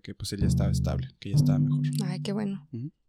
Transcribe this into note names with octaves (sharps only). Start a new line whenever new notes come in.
D#2 C3 F3 A3
D3 D#3 F#3 B3